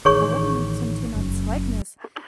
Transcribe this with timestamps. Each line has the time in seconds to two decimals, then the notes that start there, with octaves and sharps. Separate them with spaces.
0.05 A1 D#3 G#4 C#5 C#6
1.14 F#1 F#2